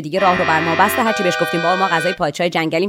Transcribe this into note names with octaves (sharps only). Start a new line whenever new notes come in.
F#2 C4 F4 G4 E5 A#6
B4 D#5 G5 D6 F#6 G6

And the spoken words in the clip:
دیگه راه رو بر ما بست و هرچی بهش گفتیم با ما غذای پادشاه جنگلیم